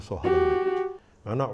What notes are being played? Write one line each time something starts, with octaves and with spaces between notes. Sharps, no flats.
F#4 G4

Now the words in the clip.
soo hadalnay. Macnaha